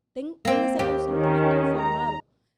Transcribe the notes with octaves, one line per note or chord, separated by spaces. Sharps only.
A#3 C4
D#2 G4
D#3 C#4
A#5